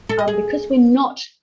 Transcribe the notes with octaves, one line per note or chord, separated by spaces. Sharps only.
A4
D#5
G#4